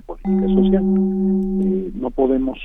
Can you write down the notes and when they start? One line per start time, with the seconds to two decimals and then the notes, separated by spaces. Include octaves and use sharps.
0.25 G3 F#4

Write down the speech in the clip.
política social. Eh, no podemos